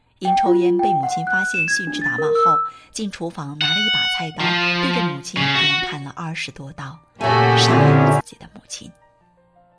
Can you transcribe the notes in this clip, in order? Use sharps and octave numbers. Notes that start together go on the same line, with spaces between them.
G5
F4
G5
F#5
F#6
E7
G#6
D4
A6
A#4
E6
F#5
F3
C#3
F#4
A#2 C#3 A3 F#4 G4 C#5 G#5
F#2 D3 C4 C#4 E4 F4